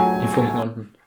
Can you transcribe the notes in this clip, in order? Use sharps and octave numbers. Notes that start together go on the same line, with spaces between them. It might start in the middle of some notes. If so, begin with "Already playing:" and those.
Already playing: F#3 A3 G#5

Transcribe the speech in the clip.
Die Okay. Funken unten.